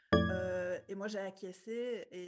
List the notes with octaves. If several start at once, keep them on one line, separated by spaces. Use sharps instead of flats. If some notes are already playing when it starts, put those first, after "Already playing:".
F2 A2 D5 G#6